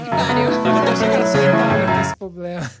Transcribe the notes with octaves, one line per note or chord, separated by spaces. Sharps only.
F#2 C#3
E3
C#3
B3
C#3
A3 E4
B2 A3
F#3 C#4
A3
E4
C#3
F#3
E3 A3
A2 F#3
F#2 C#3